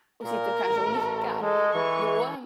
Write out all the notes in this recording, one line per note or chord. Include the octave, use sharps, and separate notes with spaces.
A#2 A#4
A1
G#3 A4
E3 C#6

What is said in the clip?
och sitter och kanske och nickar då,